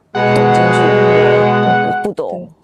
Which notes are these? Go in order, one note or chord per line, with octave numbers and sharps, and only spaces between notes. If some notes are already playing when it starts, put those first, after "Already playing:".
B2 G#3 F#5